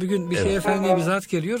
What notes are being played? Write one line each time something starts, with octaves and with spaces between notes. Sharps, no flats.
B4
B4
D#4 D#5
G#3 D#4 D#5
F#3
D#4 D#5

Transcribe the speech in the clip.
Bir gün bir Evet. şey efendiye bir zat geliyor.